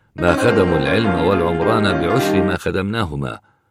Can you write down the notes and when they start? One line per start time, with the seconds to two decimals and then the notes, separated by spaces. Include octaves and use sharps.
0.18 D#4
0.28 C#4
0.38 C4
0.48 A#2 F3 A#3
0.68 C4
0.86 A#3 C#4
1.04 A#2 F3 C#4 F4
1.33 F4 G#4
1.61 A#2 F3 D#4 G4
1.89 C#4 F4
2.10 F4
2.17 G2 D#3 D#4 G4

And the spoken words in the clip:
ما خدموا العلم والعمران بعشر ما خدمناهما.